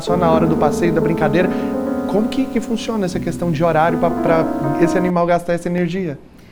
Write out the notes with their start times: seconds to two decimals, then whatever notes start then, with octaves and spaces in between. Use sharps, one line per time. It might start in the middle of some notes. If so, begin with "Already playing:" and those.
0.07 D#2 C#3 E3 A3
0.21 B3
0.33 G#3 A#3
0.59 A3
0.84 G#3
1.02 A3
1.21 G#3
1.40 B3 C#4
1.60 C#4
1.73 C4
1.86 B3 C#4
3.13 C2 B2
3.88 A3 B3
4.10 F4
4.17 E4
4.26 C#4 D#4
4.64 D#4 F4
4.83 D#4 F4